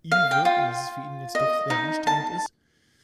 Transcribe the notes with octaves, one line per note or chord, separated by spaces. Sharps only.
F5
G5
F4
D#5
D#4
A5